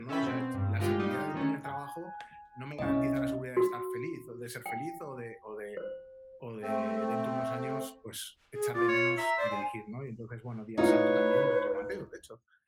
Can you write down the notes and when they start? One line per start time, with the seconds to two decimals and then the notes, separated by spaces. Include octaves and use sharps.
0.09 C#4 A4 E5 G5 B5
0.23 B2 C4
0.54 G2
0.79 D3 G#3 F4 G4
0.99 G3 D#4 F4 G4
1.34 D#3 A3 C#4
1.64 G#5 F#6
2.79 C2 C3 C#4 D#5
3.57 F#4
4.66 G5
5.77 C5
6.63 A3 C4
8.54 G#4
8.75 F4 D5
8.88 C#5
9.18 E5 A#5
9.38 C5 D5
9.52 G#5
10.78 A2 D#4 F4 B4 C#5